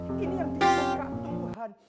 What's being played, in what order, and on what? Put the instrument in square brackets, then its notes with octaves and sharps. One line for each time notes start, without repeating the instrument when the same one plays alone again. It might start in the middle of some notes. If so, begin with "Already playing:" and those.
Already playing: [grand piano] F2
C3
C#4
C#4
[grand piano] C#4 [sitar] F4 G4
[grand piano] C#4
C#4
A#2
F3